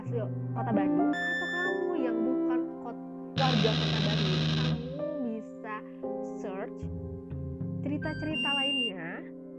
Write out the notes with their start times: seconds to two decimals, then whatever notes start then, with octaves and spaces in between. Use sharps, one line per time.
0.06 B2
0.74 D4
1.13 A6
1.97 E4
3.37 D#2 B3
6.82 D1 F2 E3
7.30 E2 C#3
7.60 G#2 D3 F3
8.02 G#1 G#2 D3 G6
8.32 A3 B3 F7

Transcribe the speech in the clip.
asli kota Bandung atau kamu yang bukan warga kota Bandung, kamu bisa search cerita-cerita lainnya,